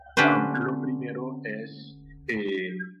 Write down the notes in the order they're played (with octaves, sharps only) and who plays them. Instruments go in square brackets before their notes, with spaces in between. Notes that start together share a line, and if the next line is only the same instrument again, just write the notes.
[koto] D3 C#4 D4 G4 B4 C5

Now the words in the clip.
um, lo primero es eh,